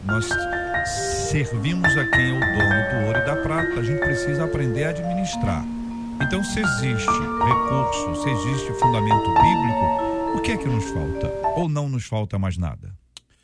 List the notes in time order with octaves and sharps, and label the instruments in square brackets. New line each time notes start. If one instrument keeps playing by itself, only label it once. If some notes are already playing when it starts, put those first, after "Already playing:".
[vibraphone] F4 [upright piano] F6
[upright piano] G6
[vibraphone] F5
[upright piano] A6
[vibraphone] F5
[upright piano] A#6
[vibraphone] G4
A#4
C#4
[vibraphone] E4 [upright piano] A6
[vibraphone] E4 [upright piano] A#6
[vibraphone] G3 [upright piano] A6
[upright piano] A6
[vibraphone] C#5 [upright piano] G6
[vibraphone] C#5
[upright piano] G6
[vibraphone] E4
[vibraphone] F4 [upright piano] A#6
[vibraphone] C#5
[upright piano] A6
[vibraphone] F4
A4
D5
F5
A#3
A#3
A#3
[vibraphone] G3 [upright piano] G6
[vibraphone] G3
[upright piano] F6
[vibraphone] A4
[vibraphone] A#3 [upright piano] D6
[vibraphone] A#4 [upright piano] A#5
[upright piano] C#6
[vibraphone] D5
D4
A#4
G4
[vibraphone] A4 [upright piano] A#5
[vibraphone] E4 [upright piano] A#5
[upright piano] A5
[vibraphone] A#3 [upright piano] A#5
[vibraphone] C#5
E4
A4
C#4
G4
D5
[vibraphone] E5 [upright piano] A5